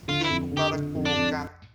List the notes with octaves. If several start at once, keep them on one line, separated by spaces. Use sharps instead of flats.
D3 F4
F2 E4
D3
G4
D3
F2
D4
F2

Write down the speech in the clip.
tempo para colocar